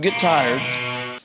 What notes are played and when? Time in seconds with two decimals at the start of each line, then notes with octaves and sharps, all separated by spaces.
0.07 A2 A#3
0.28 D#3 G#3
0.57 B2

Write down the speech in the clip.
get tired,